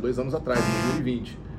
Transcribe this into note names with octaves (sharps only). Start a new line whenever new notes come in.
C3 E3 F3 G3 A3